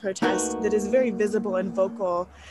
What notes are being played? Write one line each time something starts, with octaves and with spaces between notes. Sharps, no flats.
A3 A#3 D#4 F#4 A#4 B4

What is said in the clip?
protest that is very visible and vocal